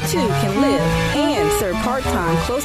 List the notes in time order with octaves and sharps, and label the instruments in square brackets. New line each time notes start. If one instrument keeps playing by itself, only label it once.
[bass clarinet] D#3
F#3
C#3
C#4
E3
D4
G#4
A3
E2
E3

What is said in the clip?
too can live and serve part time close